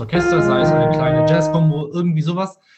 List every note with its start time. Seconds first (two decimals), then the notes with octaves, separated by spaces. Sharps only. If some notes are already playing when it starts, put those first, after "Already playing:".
0.15 F4
0.38 G#3
0.61 D#3
0.83 D#3
1.06 D#4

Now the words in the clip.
Orchester, sei es eine kleine Jazz-Kombo, irgendwie sowas,